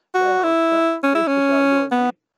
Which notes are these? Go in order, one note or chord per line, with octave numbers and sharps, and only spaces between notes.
F#4
E4
C#4
E4
C#4
B3